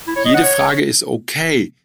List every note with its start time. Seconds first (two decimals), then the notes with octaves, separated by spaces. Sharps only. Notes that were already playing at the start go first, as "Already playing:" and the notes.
0.07 E4
0.16 C#5
0.25 D#5
0.34 F#5
0.43 C#5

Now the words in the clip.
jede Frage ist okay.